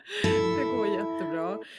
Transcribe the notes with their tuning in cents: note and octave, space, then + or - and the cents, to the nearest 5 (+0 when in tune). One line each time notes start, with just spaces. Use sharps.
E4 +0 A4 +0